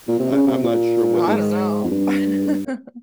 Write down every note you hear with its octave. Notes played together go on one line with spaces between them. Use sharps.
A#2
C3
C#3
C3
A#2
G#2
F2
G2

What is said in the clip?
I, I'm not sure what. I don't know.